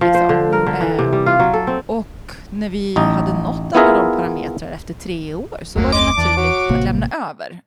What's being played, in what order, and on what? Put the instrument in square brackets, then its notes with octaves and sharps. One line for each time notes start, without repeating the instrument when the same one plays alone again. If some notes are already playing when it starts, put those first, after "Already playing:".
[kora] F3
C5
D3
A#4
D3
E3
C3
G3
F4
F#3
A4
C4
[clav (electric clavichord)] A1 D#4
B3 E4 F4 G#4 A#4 E5
[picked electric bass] F#1 D#2 A3 [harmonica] F#3 A#3
[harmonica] D#5 C6 [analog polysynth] D6
[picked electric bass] E2 [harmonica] D5 A5
[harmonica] F#4 C#5
[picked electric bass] A1 C3 A#3